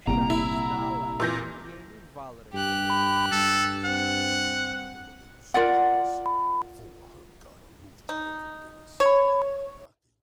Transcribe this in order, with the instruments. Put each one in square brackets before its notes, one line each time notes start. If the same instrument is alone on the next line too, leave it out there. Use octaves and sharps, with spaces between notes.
[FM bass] G1 [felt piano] C2 A#2 D7 [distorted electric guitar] A#5
[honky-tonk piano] E4
[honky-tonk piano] A#2 E3 A#6 [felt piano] E6 G6
[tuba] G2 [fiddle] G4 F#6
[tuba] G2 [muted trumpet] A4
[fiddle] C4 [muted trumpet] F#5
[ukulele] F4 A#4 D5 F#5
[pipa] D#4
C#5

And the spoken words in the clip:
Charles Dalla, do game Valorant. Eles vão dar as costas para pelo menos um de nós. Vou arrancar a luz de dentro deles. Ataquem